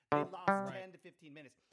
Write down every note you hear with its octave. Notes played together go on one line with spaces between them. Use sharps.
D3
G3